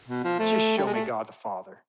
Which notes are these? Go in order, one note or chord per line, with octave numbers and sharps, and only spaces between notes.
B2
F3
A3
G3
G#3
A3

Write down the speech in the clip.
Just show me God the Father